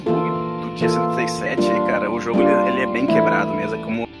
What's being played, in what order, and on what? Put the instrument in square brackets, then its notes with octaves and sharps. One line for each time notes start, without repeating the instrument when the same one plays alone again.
[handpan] E3 A#3 F4 A4
E3 A#3 F4 A4
G3 A#3 D4 F4
G3 A#3 D4 F4
E3 A3 E4